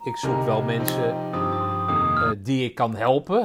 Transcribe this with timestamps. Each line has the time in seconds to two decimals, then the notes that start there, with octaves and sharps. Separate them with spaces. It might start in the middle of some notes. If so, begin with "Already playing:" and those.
Already playing: A#5
0.23 C2 C3 G3 D#4 A#4
0.78 F3 C4 D#4 G4
1.33 G2 F3 C4 G4 D#6
1.53 D#6
1.61 C6
1.88 F2 C3 D#3 A#3 D#6
2.17 F6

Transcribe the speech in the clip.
Ik zoek wel mensen eh, die ik kan helpen.